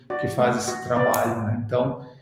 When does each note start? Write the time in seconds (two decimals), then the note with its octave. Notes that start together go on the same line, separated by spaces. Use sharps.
0.10 F#4 D5
0.39 A3
0.68 F#4
0.96 B3 D5